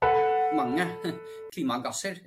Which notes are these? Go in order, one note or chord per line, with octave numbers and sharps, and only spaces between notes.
A4 B4 F#5